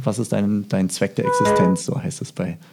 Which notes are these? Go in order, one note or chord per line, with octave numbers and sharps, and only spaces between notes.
B4
G#3